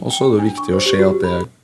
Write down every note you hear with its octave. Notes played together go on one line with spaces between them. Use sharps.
G5
D4
C#6
C5
G4
F#4
B5